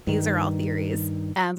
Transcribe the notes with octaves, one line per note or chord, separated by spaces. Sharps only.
G2 D#3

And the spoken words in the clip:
These are all theories. And